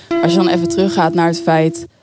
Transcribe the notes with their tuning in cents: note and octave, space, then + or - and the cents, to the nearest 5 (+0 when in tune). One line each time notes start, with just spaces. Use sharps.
E4 +40